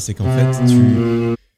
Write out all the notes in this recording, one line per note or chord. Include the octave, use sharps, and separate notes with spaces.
C3
B2
A#2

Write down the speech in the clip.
C'est qu'en fait, tu,